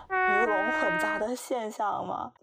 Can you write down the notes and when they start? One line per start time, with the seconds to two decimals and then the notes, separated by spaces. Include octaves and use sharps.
0.12 F#4
0.47 D#4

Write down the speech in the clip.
鱼龙混杂的现象嘛。